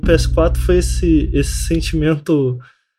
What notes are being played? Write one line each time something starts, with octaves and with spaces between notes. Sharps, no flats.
F#1 B1